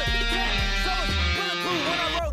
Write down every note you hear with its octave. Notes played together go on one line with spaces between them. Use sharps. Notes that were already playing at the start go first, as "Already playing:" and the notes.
Already playing: A#3
G#3
G3
F3
C3
C#3
D#3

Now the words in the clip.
a tank. So it's bulletproof when I roll